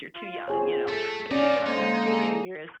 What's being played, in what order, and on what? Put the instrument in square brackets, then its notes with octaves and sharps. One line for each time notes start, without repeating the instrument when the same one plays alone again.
[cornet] F4
[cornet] C4 [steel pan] F4 G#4 C#5
[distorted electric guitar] A3 [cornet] A4
[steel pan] C#4 [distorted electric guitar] D#4 F4 [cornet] D5
[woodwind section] D3 G#3 A#3 [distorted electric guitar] D#4 [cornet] C5
[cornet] G#4 [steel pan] A4